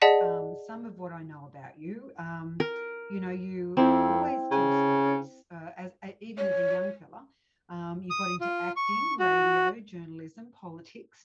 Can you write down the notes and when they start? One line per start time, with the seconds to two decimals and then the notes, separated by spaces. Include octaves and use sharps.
0.02 G#4 D5 D#5 F#5 A5 B6
2.60 A#4
3.77 F2 C4 E4
4.51 C#3
6.38 C#5
8.10 D#6
8.41 F4
8.76 C#6
9.20 F#4